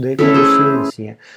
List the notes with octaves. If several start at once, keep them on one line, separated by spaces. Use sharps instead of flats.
E3 A3 C#4 E4 A4 C#5
G#4 C5